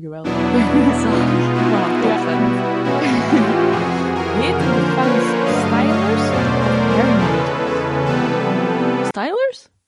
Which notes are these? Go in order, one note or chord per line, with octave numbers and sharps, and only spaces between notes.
E2 B2 F#3 B3 D4 E4
B2 G#3 B3 D#4 F4
E4 F#4
B2 G3 B3
A2 E3 G#3 C#4 E4 F#4
F4 G4
F2 C3 E3 F#4 G#4
G#4 A#4
D3 F3 A#3 C#4 A#4 C5
B4 C#5
G2 D3 F#3 A3 D#5 F5
C#5 D#5
E2 B2 F#3 A3 C#4 C5 D5
A#4 C5
A#4 C5
E2 C#3 E3 G#3 C#4 A4 B4
C3 E3 G3 B3 A4 B4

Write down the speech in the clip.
geweldig. Zalig. Wat een Ja, topfan. Heten de fans Stylers of Harrynators? Eh stylers?